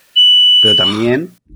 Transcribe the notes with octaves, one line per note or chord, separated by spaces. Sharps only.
F#7